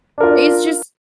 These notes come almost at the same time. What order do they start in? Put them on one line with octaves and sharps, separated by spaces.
D4 A#4 F4